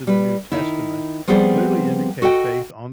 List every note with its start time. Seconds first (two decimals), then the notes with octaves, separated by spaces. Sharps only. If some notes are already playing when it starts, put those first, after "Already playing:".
0.07 G3 B4
0.52 D#3 D#4 E4
1.28 F3 G3 B3 C4 G#4 C5
2.22 F#4 A4 D#5 G5